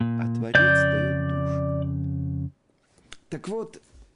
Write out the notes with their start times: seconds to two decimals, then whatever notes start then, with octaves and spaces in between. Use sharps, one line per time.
0.01 A#2
0.55 F2 C#3 D5 G6